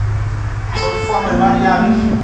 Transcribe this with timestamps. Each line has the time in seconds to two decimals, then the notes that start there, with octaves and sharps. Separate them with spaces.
0.73 A4
1.29 F2 A#2
1.77 A#2 G3 A3